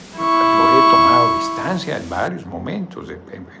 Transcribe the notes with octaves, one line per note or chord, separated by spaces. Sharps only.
E4 C#6